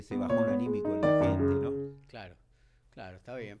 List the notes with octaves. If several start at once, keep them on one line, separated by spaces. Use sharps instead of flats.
B3
A#2 C#5
B3
G#3
D#4
D#3 D5
F#2
C#3